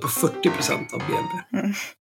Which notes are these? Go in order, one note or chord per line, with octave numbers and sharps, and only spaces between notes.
C#6
C4
G4
F#1
D2
C#7
G1
A#5